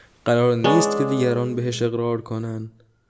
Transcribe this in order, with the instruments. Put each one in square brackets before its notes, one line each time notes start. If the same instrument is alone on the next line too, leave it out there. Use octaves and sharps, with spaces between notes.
[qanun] G#3 [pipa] B3 C#4 D4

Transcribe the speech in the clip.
قرار نیست که دیگران بهش اقرار کنن.